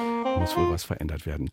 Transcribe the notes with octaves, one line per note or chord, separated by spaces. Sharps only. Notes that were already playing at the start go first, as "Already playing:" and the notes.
Already playing: A#3
C4
D#4
F4